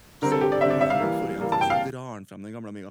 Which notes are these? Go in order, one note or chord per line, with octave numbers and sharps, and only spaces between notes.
D3 G3 C4 A#4
A4
G4
D5
D3 G3 C4 E5
D5
E5
F5
E3 G3 A#3
E3 G3 A#3
A5
G5
F5